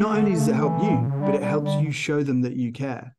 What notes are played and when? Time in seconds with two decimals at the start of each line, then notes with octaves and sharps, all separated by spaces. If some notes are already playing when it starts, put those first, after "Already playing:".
Already playing: A3
0.13 D3
0.35 C#3
0.56 E3
0.94 A#2
1.07 C#3
1.20 D3 G3
1.41 G3
1.63 G3